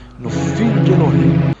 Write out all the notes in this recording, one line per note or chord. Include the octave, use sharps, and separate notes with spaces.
F2 C#3 E3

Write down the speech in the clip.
no Filho de Elohim